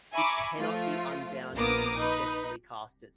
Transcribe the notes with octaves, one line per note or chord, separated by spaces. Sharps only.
E5 G#5 A#5 B5 C#6 D6
F3 A3 F4
A#1 A#3 B3 A#5 D6 D#6
D#4 B4